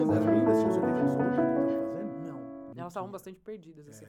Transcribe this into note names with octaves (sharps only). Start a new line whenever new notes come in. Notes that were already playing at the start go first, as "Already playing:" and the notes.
Already playing: D#3
A2
E4
A3
F#3
B3
C#3
B3
E4
C#4